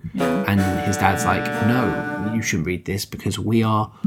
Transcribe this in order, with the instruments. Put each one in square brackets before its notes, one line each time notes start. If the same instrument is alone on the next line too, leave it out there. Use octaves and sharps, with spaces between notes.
[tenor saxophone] C#3 [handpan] E4 [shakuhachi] B4
[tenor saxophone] D3 [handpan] F#3 D4 D#4 [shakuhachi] F#5
[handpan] B2 G#3 A3
[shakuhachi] A#3
D4